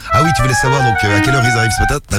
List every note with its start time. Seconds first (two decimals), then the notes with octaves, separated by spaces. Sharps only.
0.11 E5
0.25 G5
0.39 D5
0.53 G#5
0.65 A#4
0.80 G5
0.95 F#5
1.08 D#4
1.26 F5
1.43 F#5
1.57 F#5
1.78 G5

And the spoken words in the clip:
Ah oui, tu voulais savoir donc euh, à quelle heure ils arrivent ce matin T'as